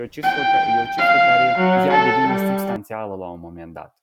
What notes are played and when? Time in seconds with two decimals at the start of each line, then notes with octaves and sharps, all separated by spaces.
0.23 G5
0.98 F5
1.58 F#3
1.91 A4
2.27 G3